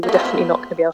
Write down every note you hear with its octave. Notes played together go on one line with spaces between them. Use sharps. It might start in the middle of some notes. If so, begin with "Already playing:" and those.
A#3
A3
C4
F4
B3